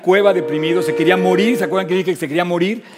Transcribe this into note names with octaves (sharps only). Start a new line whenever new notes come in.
D4 F4 A#4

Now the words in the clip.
cueva deprimido, se quería morir, ¿se acuerdan que dije que se quería morir?